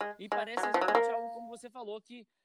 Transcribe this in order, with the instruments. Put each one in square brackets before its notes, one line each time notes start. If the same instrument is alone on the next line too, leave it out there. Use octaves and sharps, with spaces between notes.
[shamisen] G#3
G#3
F#3
G#3
F3
F#3
G#3
A#3